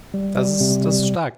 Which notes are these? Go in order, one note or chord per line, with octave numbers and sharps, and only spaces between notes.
G3
G3
C3
G3